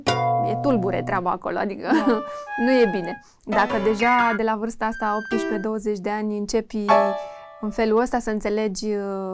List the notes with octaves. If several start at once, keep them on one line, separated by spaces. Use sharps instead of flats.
B2 F5
D5
G#5
B3 D#5 E5 A5
F1 C#5 B5
A#6 C7 C#7 D#7 F7
B5 D6 F6 F#6 G#6
G6
E4 G4
D5 E5 G#5 A5 C#6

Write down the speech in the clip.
e tulbure treaba acolo, adică da. nu e bine. Dacă deja de la vârsta asta, 18-20 de ani, începi în felul ăsta să înțelegi,